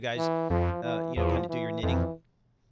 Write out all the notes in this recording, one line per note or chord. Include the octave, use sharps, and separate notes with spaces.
E3
F2 F3
E3
E2 F3
E3
F2 E3